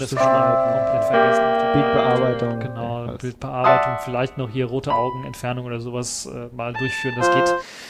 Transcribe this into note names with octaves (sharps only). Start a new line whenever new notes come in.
C4 D5 E5
A#3 G4
D5 E5 F#5 A5 C6 D#6
B5
A5
F3 C5